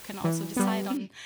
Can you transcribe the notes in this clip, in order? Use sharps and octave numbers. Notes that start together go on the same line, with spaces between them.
E3
G3 B3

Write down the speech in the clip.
can also decide on